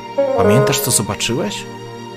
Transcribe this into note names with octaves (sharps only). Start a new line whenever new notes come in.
C#4
C4
A#3
G#3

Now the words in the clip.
pamiętasz, co zobaczyłeś?